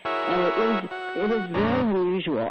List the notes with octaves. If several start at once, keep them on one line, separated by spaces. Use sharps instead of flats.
E4 F#4 G#4 A#4 C#5 E5
F#4
F2 A#2 G#3 C#4 D4 A#5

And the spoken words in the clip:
and it is it is very unusual.